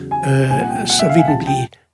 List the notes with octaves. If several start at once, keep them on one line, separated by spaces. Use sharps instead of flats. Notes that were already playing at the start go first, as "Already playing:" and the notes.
Already playing: E2 C#3 F#3
G#5
C2 A#2 F3 G#5
F#5
G5
F#5
E5
F5
G#5
C#2 C3 F3 A5
G5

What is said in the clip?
øh, så vil den blive